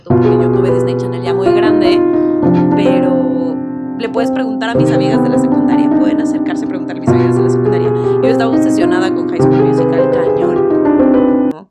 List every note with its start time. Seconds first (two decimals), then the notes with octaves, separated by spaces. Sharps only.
0.10 B2 F4
0.25 G#4
0.39 F4
0.53 G4
0.68 B4
1.26 G4
1.46 F4
1.65 D#4
1.85 F4
2.13 D#4
2.42 C3 F3 D4
2.57 D4
2.72 D4
2.85 C4
4.16 C4
4.75 C3 D#3 C4
4.94 C4
5.13 B3
5.33 C4
5.52 D4
5.72 D4
5.91 D#4
7.07 B2 F4
7.36 G4
7.65 G#4
7.85 G#4
8.04 G4
8.23 C4
8.53 D#4
8.81 F4
9.39 C3 D#3 G4
9.59 G#4
9.78 B4
9.98 C5
10.12 B4
10.26 G#4
10.41 F4
10.56 G4
10.70 D#4
10.85 D4
10.99 C4
11.14 B4